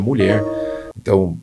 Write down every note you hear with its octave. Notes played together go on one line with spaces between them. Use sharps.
D#4 E4 A#4 C#5 D#5